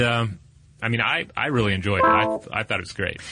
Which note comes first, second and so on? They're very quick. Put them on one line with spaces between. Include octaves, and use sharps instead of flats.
C5 E4 A3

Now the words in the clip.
Um, I mean, I, I really enjoyed it. I I thought it was great.